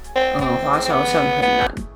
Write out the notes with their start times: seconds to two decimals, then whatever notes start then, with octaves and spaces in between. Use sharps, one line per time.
0.16 C4
0.41 C4
0.85 C4
0.92 B3
1.42 B3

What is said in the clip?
嗯，画肖像很难。